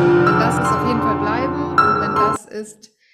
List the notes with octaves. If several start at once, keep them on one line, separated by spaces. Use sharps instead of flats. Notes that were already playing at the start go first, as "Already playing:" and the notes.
Already playing: F1 F2 D3 F3 F6
E6
C6
E6
C6